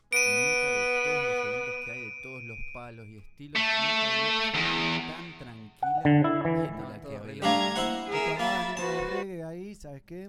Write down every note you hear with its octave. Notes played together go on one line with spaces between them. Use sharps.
B3 D7 D#7
A3
E2
F#5
D3
E4
E3
G3 A3 D4 F5 A#5 G#6
A#3 E4 C5 F#5
G#4 A#4 E5
A#3 E5 B5 A6
F#4 B4 C5 A5